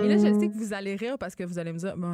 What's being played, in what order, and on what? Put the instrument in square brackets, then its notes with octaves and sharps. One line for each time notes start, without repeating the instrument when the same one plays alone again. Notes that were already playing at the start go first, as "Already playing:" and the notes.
Already playing: [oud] G#3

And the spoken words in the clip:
Et là, je sais que vous allez rire parce que vous allez me dire, bon,